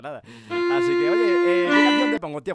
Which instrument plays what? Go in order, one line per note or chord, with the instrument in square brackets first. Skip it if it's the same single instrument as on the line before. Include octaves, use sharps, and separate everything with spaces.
[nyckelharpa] F4
D4 B5